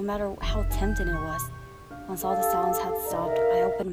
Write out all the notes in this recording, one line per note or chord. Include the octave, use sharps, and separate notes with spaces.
G#3
F1 D#3 E5
G6
B2 C#6
G4 A4 F5
B4 D5 D#5 A#5
A#4 E5 F5 A#5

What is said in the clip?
matter how tempting it was. Once all the sounds had stopped, I opened